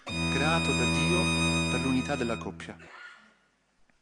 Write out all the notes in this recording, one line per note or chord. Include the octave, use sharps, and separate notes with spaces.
E2 D#6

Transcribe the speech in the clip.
creato da Dio per l'unità della coppia.